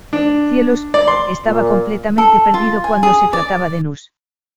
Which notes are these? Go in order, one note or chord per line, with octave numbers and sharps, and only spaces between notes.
D4
D5
C6
A#2
A4
F4
G#5
G#4
D5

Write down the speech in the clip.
Cielos, estaba completamente perdido cuando se trataba de Nus.